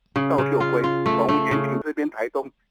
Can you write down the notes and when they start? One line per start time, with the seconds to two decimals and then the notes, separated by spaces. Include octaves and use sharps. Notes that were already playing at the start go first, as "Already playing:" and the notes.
0.16 C#3
0.38 C#3
0.60 F4
0.84 F4
1.06 A3
1.29 A3
1.51 C#3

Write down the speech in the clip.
到六龟，从延平这边台东